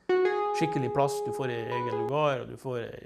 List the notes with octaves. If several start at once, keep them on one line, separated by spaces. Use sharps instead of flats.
F#4
G#4
B4
G#4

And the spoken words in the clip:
skikkelig plass. Du får en egen lugar, og du får,